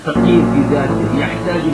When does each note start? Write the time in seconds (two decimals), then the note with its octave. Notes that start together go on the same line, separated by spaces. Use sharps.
0.15 A#1 A#2 F#3 A#3 C#4
0.88 A#1 A2 E3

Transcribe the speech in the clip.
فقير في ذاته يحتاج